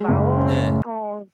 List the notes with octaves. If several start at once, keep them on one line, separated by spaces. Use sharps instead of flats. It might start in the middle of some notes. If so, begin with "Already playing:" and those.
Already playing: G#3
F#1
C#4
A2